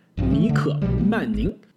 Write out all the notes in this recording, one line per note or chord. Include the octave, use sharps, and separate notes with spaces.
B1 G2 F3
E3 G3 A3
D3
B1 B2 F3 G3
G#3 A#3 B3
G#1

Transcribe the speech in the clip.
尼可·曼宁。